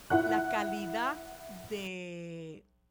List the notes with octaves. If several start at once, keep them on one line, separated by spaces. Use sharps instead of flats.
E4 F#5 F#6